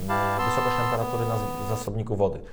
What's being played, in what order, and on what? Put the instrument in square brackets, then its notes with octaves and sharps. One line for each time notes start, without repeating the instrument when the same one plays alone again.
[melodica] E4 G4 F5 A5
B3 A5 C6 E6
B3